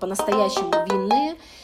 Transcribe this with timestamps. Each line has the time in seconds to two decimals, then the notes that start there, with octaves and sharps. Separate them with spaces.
0.19 D#4
0.32 C4
0.57 G4
0.73 D#4
0.90 B4
1.11 G#5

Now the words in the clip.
по-настоящему винные